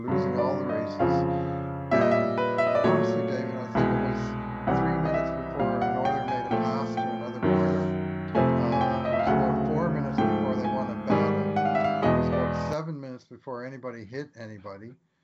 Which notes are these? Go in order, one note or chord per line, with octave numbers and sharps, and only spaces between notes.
G2 D3 F#3
D5
D#5
F2 C#3 F3 F5
A#2 G3 E5
D#5
E5
B4
E5
D#5
D5
A#2 F#3 A3 C#5
C2 B2 G#3
C2 C3 E3 G3 F#5
D#5
E5
A#2 G3 F5
F#5
G5
G#5
A#2 F3 A3 G5
G5
F#2 D#3 F#3
F2 C3 F3 A3 G#5
G#5
G5
D#5
E5
F5
D2 C#3 F#3 A3 F#5
G#2 F3 A3 G5
G#5
G#2 D#3 G3 G#5
F#5
F5
E5
F5
E2 B2 G#3 D#5
D5